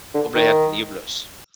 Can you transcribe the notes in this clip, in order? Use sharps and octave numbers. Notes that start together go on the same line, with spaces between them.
D3
D#3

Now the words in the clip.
Og ble helt livløs.